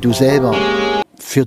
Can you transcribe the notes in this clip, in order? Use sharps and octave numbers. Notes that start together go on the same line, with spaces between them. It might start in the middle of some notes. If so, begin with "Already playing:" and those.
Already playing: G2 F3
C3
A#3
G#3 C#4
C#5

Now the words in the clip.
du selber für